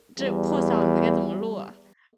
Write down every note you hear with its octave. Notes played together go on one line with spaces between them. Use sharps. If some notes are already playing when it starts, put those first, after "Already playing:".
E2 G3